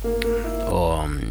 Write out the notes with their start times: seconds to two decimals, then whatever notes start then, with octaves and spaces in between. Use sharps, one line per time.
0.04 A#3
0.24 A#3
0.44 E4